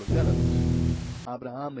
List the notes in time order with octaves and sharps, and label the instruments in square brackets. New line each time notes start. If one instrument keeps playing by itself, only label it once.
[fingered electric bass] F1 A#1 E2 B2